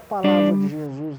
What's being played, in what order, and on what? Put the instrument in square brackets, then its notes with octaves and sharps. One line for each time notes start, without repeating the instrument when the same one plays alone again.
[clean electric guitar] G3 D4 D5